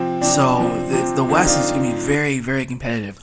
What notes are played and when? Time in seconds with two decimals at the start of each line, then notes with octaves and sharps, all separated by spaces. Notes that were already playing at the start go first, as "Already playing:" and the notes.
Already playing: C3 F3 C4
0.21 C3 F3 C4 D4
0.57 C3 F3 C4
0.93 C3 F3 C4
1.29 F2 D3 F3 C4
1.37 D#4
1.46 D4 F4